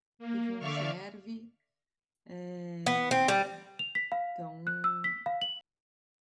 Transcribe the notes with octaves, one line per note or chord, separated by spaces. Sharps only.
A#3
D3 D5 E5 F5 C#6 F6
B3
C4
G3
F7
B6
F5
F#6
E6
B6
F5
F#7